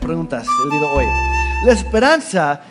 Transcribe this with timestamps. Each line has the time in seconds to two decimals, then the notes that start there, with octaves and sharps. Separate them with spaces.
0.02 B3
0.48 D6
0.70 A5
0.95 C2 F4